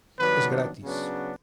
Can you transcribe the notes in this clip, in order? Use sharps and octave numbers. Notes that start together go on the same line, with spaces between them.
G2 D#3 F#3 B3 D4 B4
C#3 F#3 B3 D4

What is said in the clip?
es gratis,